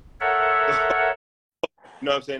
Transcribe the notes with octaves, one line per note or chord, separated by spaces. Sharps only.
A4 A#4 C#5 E5 F#5